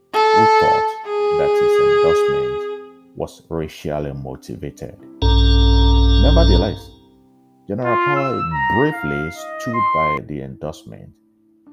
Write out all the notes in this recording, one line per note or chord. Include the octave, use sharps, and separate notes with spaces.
A4
G#4
A#1 G2 C#4 A4 A#5
F4
E6
A#5
F5
D#5
C6